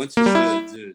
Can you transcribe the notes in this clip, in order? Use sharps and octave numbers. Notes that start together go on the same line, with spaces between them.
A#3
G3
E4